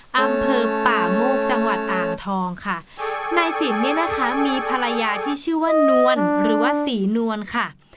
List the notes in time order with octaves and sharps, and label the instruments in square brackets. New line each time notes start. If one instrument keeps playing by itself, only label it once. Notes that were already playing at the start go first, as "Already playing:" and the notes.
[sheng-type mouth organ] A3 C#4 C#5 A5
[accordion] G#4 A4 D5 G5 G#5 C#6
[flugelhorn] D#5
D4